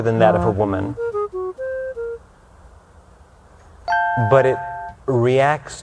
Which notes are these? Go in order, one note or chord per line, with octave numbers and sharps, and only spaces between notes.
F3
D4
A#4
G#4
F#4
C5
A#4
F5 A5 G6